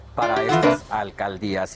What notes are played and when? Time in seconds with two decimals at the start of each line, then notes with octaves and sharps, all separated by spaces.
0.22 F4 D5
0.36 G4
0.49 E3 F4 A4 F#5
0.62 C3 A#3 D4 B4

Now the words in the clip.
para estas alcaldías.